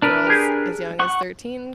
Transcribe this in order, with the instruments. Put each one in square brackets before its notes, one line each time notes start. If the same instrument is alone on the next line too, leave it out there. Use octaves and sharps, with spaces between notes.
[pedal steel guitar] D4 A#4 B4
[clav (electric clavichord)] G4 G#4
[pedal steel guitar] F#5 C#6